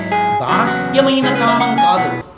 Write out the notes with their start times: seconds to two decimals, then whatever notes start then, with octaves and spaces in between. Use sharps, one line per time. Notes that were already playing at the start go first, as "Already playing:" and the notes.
Already playing: G#2 F#3 E4
0.12 G#4
0.48 E2 C#3 F#3 B3 F#4
0.67 F#4
1.22 C#3 G#3 C#4 E4 G#4
1.35 B4
1.48 E5
1.60 F#5
1.78 G#5
1.97 B2 B3 E4 F#5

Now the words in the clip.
బాహ్యమైన కామం కాదు.